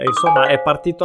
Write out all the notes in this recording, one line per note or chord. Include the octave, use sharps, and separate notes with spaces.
D#6
D6
G#5
C5
F5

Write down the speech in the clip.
insomma è partito